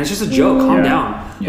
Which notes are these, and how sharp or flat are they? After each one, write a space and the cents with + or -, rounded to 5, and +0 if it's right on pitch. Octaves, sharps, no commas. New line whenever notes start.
C4 +10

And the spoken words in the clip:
It's just a joke. Calm Yeah. down." Yeah.